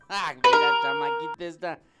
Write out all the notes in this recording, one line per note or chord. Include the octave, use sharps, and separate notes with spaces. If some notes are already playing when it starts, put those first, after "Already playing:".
B4
A#4